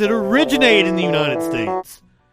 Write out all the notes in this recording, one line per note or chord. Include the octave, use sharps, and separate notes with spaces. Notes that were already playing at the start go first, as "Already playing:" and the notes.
C3
D3
C3
D3
E3
D3
E3
F#3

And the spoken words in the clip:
It originated in the United States.